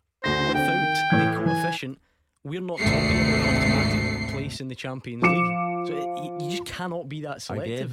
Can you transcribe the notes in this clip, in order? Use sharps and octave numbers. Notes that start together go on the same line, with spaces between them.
D2 D3 C5 A#6
D3 C4 G5
D#3
A2 E3 G#6
E3 G#5
G#1 D2 C3 A3 C7 C#7
F3 F4 D6 C#7 E7